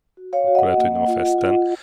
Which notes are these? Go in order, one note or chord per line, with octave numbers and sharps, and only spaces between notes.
F#4
C#5 F5
F#4
D#5 F#5
A#3
F4
F4